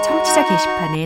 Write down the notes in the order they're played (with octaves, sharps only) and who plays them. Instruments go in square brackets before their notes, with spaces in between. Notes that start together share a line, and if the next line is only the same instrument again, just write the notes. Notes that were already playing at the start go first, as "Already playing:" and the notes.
Already playing: [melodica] G#3 A#5 C#6
F#4
D#4
D#4
F#4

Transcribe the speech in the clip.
청취자 게시판에